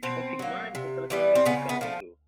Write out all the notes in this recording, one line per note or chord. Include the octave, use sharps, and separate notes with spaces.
B2 C4
F#3 A#3
C3
E3 G3 B3
C4
C#3 B3
B3
F3 A3